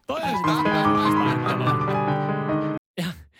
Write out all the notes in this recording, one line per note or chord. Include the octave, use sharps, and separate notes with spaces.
G#5
B5
D#3 C6
B5
G#3
G5
G#2 D6
D6
D#3 C6
B5
B2
G3 D#6
D3 D6
D6
G3
G#5
D3 G5
G#3
D#3 D#5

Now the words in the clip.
Toi on sitä stereotyyppistä ajattelua. Ja